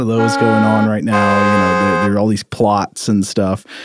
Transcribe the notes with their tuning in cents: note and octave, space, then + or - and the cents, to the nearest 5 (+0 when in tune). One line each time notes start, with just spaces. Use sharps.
C#4 +0 A#4 +10
G#4 +0 C5 +0 F#5 +15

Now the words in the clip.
of those going on right now. You know, there, there are all these plots and stuff.